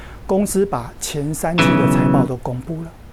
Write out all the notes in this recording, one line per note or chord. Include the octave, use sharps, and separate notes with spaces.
B1 C#3 E3